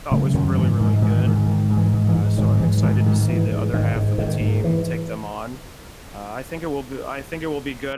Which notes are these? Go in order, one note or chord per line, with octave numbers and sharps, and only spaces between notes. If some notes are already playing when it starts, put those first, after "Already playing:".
C#3 F#3 A3
F#2 D#3 F#3
G#2 E3
G#2
G#2 E3
D#3
G#2 D#3
G#2 D#3
G#2
E3
G#2
E3
G#2
G#2 D#3 F#3
G#2 E3
G#2 D#3
G#2 D#3
G#2 E3
G#2
G#2 D#3
G#2
G#2 D#3
G#2
E3